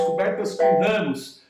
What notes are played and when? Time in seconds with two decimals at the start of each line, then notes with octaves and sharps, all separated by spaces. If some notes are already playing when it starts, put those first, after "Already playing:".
Already playing: B4 E5 G5
0.59 B4 E5 G5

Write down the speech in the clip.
cobertas com ramos,